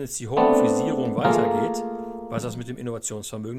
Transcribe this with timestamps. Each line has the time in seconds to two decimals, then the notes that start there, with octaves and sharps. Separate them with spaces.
0.37 A3 B3 C4 D4 D5
1.25 A3 A#3 F4 G#4 A#4